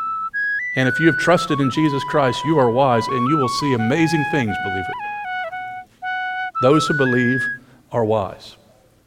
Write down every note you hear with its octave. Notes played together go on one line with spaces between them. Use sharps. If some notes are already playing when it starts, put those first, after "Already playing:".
Already playing: E6
G#6
B6
F#6
E6
C#6
E6
B5
B5
C#6
E6
C#6
B5
F#5
G#5
F#5
B5
G#5
F#5
E5
F#5
F#5
E6
E6
F#6
G#6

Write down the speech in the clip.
And if you have trusted in Jesus Christ, you are wise and you will see amazing things, believer. Those who believe are wise.